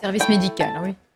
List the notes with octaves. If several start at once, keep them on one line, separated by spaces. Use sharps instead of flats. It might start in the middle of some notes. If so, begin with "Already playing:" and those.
A3 E4 G5
A5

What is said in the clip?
Service médical, oui.